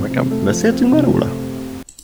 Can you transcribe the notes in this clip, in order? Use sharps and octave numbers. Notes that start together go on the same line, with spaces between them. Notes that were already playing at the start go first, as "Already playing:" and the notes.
Already playing: F3 A3 C4
C3
A3
F3
C4
C3
A3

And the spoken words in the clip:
Nekem Beszéltünk már róla?